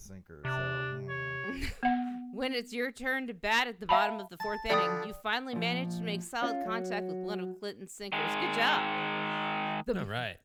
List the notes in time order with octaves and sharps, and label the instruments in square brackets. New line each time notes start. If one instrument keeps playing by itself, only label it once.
[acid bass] C3 [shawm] D4
[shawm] C#5
[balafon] B3 F#5
E5 F5 A5 B5
[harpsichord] A5
[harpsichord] D3 F3 B5 [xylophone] D5 G5 D#6
[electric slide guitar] A#2 F3
C#4 F4
F#3
[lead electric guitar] D#3 G#3